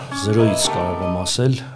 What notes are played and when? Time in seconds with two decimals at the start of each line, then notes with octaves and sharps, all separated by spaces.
0.11 C#4
0.37 G#4 A#4 B4 D#5 E5
0.65 A3 B3 D#4 G4 A4 A#4
1.02 D#5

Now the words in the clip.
0-ից կարող եմ ասել,